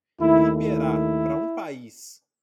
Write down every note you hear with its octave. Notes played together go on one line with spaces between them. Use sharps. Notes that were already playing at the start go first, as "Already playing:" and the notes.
D#2 D#3 A3 E4
E4